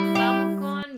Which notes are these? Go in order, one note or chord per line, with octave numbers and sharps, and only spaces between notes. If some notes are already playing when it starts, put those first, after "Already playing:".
Already playing: G3 E4
G4